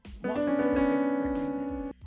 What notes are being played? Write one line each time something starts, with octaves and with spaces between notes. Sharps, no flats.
B3
D4
C#4
B3
C#4